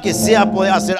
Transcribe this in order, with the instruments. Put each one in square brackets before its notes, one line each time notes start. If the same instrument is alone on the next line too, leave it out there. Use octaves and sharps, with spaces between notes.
[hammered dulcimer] A2
F3
G#2